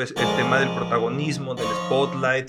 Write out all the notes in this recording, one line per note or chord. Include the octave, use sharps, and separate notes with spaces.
A#1 F3 G#3 A#4 D5 G#5
F3 D#4 C#5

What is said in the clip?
es el tema del protagonismo, del spotlight.